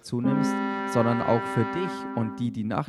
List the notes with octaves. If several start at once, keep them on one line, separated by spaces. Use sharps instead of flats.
G3 G#3 C4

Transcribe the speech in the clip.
zunimmst, sondern auch für dich und die, die nach